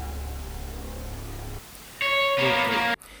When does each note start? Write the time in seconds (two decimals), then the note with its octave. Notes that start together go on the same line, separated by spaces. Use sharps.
2.02 C#5
2.38 A#3 B3
2.72 A#3